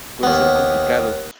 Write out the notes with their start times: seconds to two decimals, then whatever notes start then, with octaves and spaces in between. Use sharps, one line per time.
0.23 D#2 B3